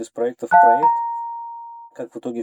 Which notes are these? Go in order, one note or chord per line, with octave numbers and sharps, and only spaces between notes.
F5 A5 F#6
A#5